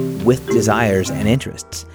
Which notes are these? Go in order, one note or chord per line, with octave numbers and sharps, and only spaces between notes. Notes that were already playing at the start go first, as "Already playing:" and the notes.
Already playing: C3 E3 C4 G4
A2 A3 E4 G4
E2 D3 C4